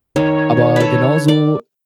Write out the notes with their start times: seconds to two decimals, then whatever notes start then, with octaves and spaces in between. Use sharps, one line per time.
0.16 D#3 C#5
0.76 A4 B4
1.28 D5